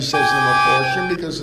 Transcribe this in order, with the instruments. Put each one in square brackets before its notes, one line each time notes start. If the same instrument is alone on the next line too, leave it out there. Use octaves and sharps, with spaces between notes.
[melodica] G5 G#5 D6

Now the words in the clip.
says the portion, because